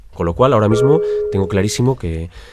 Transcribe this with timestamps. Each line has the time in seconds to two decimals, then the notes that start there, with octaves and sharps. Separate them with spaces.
0.71 G#4 B4 D#5